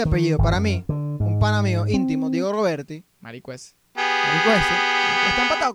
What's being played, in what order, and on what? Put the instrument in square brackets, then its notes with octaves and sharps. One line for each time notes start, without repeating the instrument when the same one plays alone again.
[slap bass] D#3
G#1
F#2
D3
G#2
C4
[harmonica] B3 G4 G#4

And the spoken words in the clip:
apellido. Para mí, un pana mío íntimo, Diego Roberti, Marico es. marico ese, No está empatado